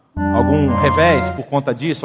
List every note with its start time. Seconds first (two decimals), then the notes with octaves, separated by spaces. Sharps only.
0.17 F2 G3 D4
0.68 C#3 F3 A#3 D#4 C6
1.07 F#3 F4 F5